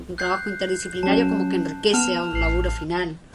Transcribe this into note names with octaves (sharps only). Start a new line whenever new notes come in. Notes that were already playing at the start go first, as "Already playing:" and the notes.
F#6 G6 C7
F#3 C#4 A5
B3 A5 F6 F7
A1 C7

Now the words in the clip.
un trabajo interdisciplinario como que enriquece a un laburo final.